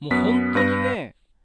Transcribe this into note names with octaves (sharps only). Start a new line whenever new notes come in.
F#2 B3 B6
G2 B4 A#6